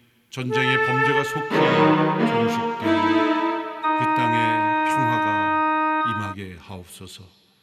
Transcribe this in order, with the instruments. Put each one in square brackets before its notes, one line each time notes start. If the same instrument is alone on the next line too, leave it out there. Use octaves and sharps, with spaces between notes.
[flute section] A4
[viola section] D#3 F#3 B4
A#3
D#4 E4 A4
[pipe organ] D#4 D#6